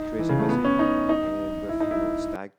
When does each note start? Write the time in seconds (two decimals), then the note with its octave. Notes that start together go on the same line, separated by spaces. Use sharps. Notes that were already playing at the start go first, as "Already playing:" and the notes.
Already playing: D#4
0.19 E3
0.29 C#3
0.39 A3
0.49 B3
0.64 C#4
0.79 D#4
1.09 D#4
1.69 E4
1.80 D#4
1.91 E4